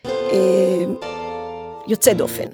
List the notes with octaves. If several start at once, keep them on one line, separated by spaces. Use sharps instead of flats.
B3 C4 F4 F#4 A4 C5
E2 A4 D5 F5 A5 A#5
F2 A#2 E4